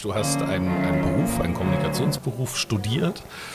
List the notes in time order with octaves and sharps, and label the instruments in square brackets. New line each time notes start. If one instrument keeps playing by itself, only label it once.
[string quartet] D3 F3 A#3 C#4
D#3 F#3 A3 C#4 F4
A#2 F3 A#3
D2 D3 F#3 A#3